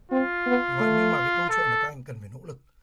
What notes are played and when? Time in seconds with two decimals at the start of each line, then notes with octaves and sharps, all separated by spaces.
0.11 C4 F4
0.46 B3
0.80 A3
1.50 A4